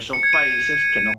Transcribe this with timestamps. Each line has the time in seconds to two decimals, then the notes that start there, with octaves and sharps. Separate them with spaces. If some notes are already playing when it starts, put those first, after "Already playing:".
0.13 C#7
0.23 G#6
0.33 D#7